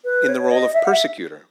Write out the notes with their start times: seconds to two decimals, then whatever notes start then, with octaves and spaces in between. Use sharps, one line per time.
0.05 B4
0.29 C#5
0.43 C#5
0.51 D#5
0.74 E5
0.85 F#5
0.92 E5